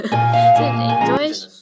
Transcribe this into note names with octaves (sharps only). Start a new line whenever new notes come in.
A#2 A#3 G#5
F5
A#2 A#3 G#5
G#5
C#3 F3 G#3 A#5